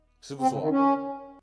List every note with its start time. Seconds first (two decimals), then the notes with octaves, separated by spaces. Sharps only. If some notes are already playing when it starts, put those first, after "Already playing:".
0.40 C4
0.50 C#3
0.60 D#3
0.70 C#4